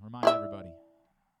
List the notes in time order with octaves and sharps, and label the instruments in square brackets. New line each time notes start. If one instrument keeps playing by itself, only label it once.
[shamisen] E4 D5 E5